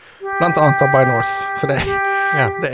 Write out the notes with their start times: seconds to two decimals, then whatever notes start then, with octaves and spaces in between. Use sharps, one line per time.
0.22 G4
1.85 G4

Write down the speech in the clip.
blant annet av By Norse. Så det, yeah. det